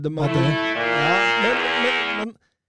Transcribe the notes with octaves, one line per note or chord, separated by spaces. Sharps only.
A3 E4
A#2
E2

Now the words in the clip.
De, Ja, det. Ja, men, men, men, men